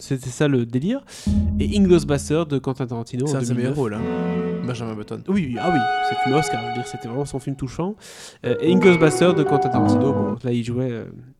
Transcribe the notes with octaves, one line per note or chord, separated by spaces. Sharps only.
F#1 E2 G#3
F2 F#3 A3 B3
G#4 F#5
A#4
B2
C#7
F#4
G3
F#5
G#1
B3
G#3